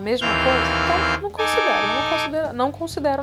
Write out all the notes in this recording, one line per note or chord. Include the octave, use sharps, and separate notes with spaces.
D#2 E3 C4 F5 F6 G6
D#4 A4 G#5 D6